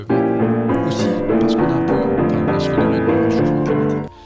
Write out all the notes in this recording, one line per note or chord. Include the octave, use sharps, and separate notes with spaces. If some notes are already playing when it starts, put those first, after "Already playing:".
A#2 F3 C#4 E4 G4
A#1 A#2 A3
A1 A2 F3 C#4
A1 G2 F3
A#1 A#2 A3 E4
E2 C#3 E3
F1 E2 C#3 G3 A#3
F1 F2 D3 F3
F2 D3 G3 D4
G1 F2 E3 A3 C#4
A1 A2 E3 A#3
D2 D3 F3
G1 G2 D3 A3